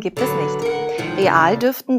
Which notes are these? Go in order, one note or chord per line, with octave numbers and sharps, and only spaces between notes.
D3 F#3 B4
A#4 F#5
G#2 D#3 F3
C#3 D4